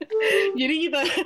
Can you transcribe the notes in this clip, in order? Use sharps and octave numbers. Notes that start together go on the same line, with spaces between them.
A4
G4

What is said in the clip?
Jadi kita